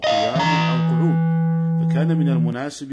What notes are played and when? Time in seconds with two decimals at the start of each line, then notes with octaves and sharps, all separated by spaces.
0.04 D#5 F5
0.35 E3 A#5